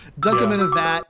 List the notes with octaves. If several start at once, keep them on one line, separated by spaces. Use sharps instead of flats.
E6
F#4 D6
F#4 E6
D6
B4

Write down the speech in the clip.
dunk him in a vat.